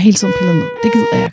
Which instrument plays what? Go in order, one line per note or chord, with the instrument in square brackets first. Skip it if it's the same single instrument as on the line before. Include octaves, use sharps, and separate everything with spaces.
[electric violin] B4
A#4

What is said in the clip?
hele tiden pillet ned. Det gider jeg